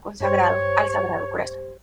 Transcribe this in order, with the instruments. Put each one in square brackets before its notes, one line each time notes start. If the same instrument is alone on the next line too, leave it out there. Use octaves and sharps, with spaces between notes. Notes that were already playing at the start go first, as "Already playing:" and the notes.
[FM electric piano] G2 G4 C5 [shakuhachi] C#5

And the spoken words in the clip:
consagrado al Sagrado Corazón.